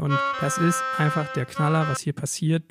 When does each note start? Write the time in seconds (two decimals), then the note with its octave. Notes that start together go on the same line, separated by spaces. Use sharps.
0.10 C#4
0.34 C4
1.56 C#4
1.81 C4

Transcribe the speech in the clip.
Und das ist einfach der Knaller, was hier passiert.